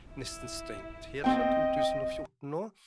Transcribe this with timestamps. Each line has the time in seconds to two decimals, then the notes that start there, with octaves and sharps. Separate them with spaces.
0.12 E4
1.24 C4 D#5 G5